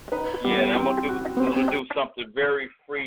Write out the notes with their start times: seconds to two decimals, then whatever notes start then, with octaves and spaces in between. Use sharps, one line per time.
0.12 D#4 B4
0.44 G3 B3
0.76 C4
1.09 F#4
1.37 B3
1.40 C4 G4
1.56 C4